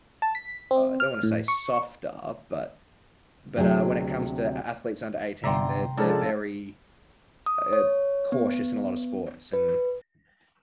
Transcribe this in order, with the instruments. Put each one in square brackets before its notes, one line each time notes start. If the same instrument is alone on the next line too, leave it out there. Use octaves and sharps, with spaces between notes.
[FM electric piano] A5
B6
C4
F6
A2
C#6
[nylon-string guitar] D2 C3 F#3 C4 G#4
[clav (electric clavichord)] G1 D5 E5 [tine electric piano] C3 G5 [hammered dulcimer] A#5 C6
[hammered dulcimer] C#3 A4 A5 [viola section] F3 G#3 [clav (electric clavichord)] D4 A#4 D5
[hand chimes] D#6
C#5
B3
B4